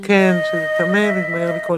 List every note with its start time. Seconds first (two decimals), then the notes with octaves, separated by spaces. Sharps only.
0.18 D#5
1.01 E5
1.44 D#5